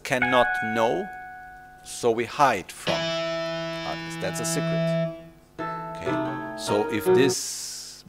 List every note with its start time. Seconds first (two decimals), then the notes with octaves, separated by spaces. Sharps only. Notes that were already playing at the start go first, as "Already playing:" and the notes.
0.22 F#5 G#5
2.88 E3 E4
5.59 E3 A4
6.06 C3 A3 D#4 E4
6.25 C#5 G5
6.67 C#4 D#4 A#4 D#5
7.05 B2 F#3 A#3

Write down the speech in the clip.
cannot know, so we hide from others. That's a secret. Okay? So if this